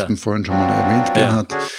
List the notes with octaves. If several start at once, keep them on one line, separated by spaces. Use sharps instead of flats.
F#3 B3 C4 D4 F4 F#4
D3 C#4 D4 F#4 G#4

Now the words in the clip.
hast ihn vorhin schon mal erwähnt, Gerhard,